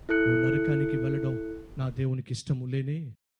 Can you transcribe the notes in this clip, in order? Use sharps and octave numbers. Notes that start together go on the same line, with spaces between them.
E4 A4 F#6 C#7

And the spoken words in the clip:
నువ్వు నరకానికి వెళ్ళడం నా దేవునికి ఇష్టము లేనే